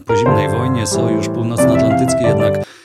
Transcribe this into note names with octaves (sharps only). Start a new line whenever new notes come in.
A#4
G2 D3 G3 C5
A2 E3 G3
F2 C3 E3 D5
E5
F5
E5
G2 D3 G3 D5
D5